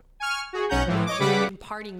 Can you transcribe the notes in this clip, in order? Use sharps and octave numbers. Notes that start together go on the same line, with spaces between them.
G#5 C#6 F6
F#4 G#4
B1 C#4 F#5 A#5 G6
A2 E3 F3
C#5 D#5 D6
C#3 G3 B4 F#5 D6 B6